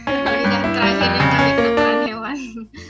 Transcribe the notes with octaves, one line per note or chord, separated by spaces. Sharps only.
C#4
C#4
G2
E4
G3
F2
C#3
C#4
A#3
D4